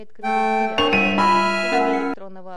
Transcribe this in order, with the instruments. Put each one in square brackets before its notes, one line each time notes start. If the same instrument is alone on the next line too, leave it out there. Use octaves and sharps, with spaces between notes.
[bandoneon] A3 G5
[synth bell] D4 A#4 C#5 [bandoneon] C#6 [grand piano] F7
[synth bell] G3 [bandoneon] E5 [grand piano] D#7
[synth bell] F4 [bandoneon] E5 G#5 F6 [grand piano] B5
[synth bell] C#4 A#4 F#5
C#7